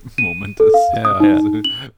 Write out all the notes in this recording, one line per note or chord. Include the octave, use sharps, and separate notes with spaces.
D#7
A4
F5
D#6
D#4
F#7